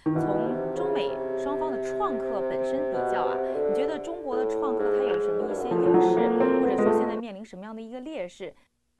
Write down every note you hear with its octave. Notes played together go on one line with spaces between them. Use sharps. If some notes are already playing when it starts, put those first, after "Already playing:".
D#3
B2 E3
C3
C#3
C3
B2
C3
D3
A2
G#2
G#2
F#2
G2
F#2
F2 F3
F3
F#3
A#3
C4
F2 B3
G#3
A3